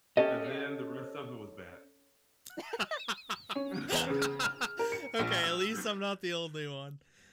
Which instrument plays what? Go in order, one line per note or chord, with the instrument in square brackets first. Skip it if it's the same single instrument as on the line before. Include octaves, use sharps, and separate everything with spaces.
[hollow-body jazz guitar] C#4 G4 A4 D#5
[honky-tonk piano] C#4
E2
C#3
F6
A#4
C#7
A#1
E6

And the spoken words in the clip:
and Yeah. then the rest of it was bad. okay, at least I'm not the only one.